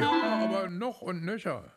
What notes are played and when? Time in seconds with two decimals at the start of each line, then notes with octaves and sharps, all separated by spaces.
0.01 D4
0.12 E4
0.22 A3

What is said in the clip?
Ja, aber noch und nöcher.